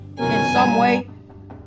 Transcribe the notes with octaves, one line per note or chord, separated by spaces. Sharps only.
F#1 B2 D#3 B3 C#4 A#4 G#5
A#2 G3 D4 D5 A#5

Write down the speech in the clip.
in some way,